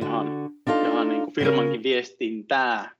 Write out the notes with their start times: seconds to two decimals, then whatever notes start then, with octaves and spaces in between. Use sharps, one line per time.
0.01 D3 F#4
0.67 D4 D#4 F4 A4 F5
1.40 C#3 C#4 A#4